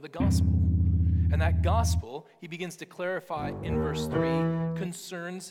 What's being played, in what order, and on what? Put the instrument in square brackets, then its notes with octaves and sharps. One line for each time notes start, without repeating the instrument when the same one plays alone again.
[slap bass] E2 G2 A#2 C4
[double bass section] G1
D#2
E3